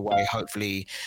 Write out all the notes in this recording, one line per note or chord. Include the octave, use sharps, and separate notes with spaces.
F5